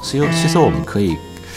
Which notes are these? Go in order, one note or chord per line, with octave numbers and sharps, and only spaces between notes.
E3